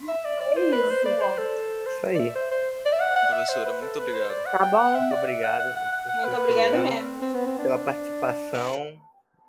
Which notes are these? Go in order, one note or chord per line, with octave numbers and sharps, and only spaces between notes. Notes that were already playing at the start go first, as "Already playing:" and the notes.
E5
D5
D5
C5
B4
C5
D5
C5
A4
C5
D5
E5
C5
C5
D5
E5
F#5
F#5
E5
C5
B4
A4
B4
C5
D5
F#5
G5
F#5
E5
D5
E5
F#5
F#5
F#5
F#5
F#5
B4
C4
C4
B3
C4
D4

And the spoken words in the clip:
É isso. Muito bom. Isso aí. Professora, muito obrigado. Tá bom? Muito obrigado. Muito obrigado mesmo. Pela participação,